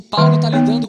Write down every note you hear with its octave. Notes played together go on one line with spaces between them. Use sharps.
D#3 G3 A#3
B3 D#4 C#5